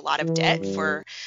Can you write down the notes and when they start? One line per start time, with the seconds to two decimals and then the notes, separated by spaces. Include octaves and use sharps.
0.21 E3
0.60 G2